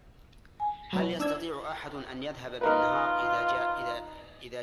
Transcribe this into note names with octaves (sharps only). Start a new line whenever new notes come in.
G#5
B2 F#3
D4 E6 G#6
D#4 F4 A#4 B4